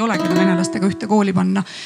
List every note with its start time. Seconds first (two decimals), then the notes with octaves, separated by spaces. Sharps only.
0.14 D#4
0.19 E4
0.25 D#4
0.30 F#4
0.36 E4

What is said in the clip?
ole, keda venelastega ühte kooli panna.